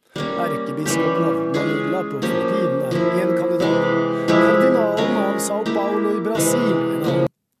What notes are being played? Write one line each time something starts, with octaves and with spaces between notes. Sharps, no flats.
G3 A#3 C#4
E3 G3 C#4 G4
G#3 C#4 F4 G#4
F3 A#3 C#4 G4
F3 A#3 E4
C3 E3 G#3
F3 G#3 E4 G4
G#3 C#4 F4 A#4
A#3 E4 G4
C3 E3 G#3
C#3 F3 A#3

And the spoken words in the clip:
Erkebiskopen av Manila på Filippinene er én kandidat, kardinalen av Sao Paulo i Brasil en annen.